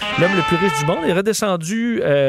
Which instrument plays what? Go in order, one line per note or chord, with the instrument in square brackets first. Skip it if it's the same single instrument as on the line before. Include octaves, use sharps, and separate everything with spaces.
[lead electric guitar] G#3
C4
D4
A4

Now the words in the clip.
l'homme le plus riche du monde, est redescendu